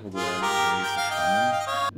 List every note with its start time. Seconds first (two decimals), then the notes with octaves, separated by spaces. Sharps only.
0.14 F4 G#4
0.42 G4 A#4
0.83 G5
0.97 F5
1.10 D#5 G5
1.52 F5
1.59 D#5
1.67 C#5 F5